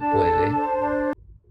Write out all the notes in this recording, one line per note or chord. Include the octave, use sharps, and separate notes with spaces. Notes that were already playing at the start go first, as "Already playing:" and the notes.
Already playing: D4 A5
A4
D4
C5
D4